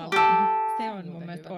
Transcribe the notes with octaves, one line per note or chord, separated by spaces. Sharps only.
G4 A4